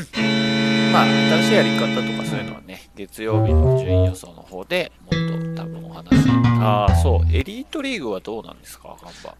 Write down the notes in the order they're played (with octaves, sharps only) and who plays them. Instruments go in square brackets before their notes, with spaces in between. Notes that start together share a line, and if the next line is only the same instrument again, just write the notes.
[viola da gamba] C#3 A3 E4
[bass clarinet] A2
D#2
C3
F#2
[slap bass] E3
D3 G#3 A#3 C4
A#2 C4
A#2
E2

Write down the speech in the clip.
まあ、新しいやり方とかそういうのはね、月曜日の順位予想の方でもっと多分お話。ああ、そう、エリートリーグはどうなんですか、ガンバ。